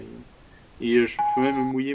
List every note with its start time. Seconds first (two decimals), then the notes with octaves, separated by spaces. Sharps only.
1.19 G#5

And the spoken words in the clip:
Et, et, je peux même me mouiller.